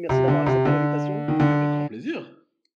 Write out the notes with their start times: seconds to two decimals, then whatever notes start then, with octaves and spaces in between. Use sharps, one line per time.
0.09 C3
0.28 D3
0.46 C3
0.65 D3
1.28 D#3
1.40 D3